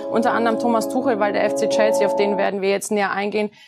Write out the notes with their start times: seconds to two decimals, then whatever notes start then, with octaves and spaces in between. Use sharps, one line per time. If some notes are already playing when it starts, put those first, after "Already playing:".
Already playing: G#3 C#4 E4
0.09 B2
0.32 G#3 C#4 E4
0.55 B2
0.78 G#3 C#4
1.01 B2
1.24 G#3 C#4
1.47 C#3
1.70 F#3 A3
1.93 C#3
2.16 F#3 A3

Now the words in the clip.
Unter anderem Thomas Tuchel, weil der FC Chelsea, auf den werden wir jetzt näher eingehen,